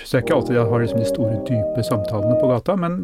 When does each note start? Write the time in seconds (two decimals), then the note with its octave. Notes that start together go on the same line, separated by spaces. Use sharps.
0.19 A#2 G3 A#3 D#4 A#4
0.53 F2 D#3 G3 A#3 A#4
0.84 G2 G3 C#4 C#5
1.16 C3 G3 C4 D#4 C#5
1.48 D#3 G3 A#3 D#5
1.81 G#2 F3 A#3 D#5
2.13 F2 D#3 A#3 D#4 D#5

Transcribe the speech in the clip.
Så det er ikke alltid jeg har liksom de store, dype samtalene på gata, men